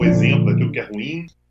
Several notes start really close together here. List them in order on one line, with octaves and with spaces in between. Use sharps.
F3 D4 A#2 D3